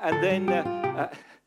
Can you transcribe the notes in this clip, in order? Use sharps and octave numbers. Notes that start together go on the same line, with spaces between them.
D3 A4
G3
C4 G4
F4
C3 G4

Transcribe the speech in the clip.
and then uh, uh,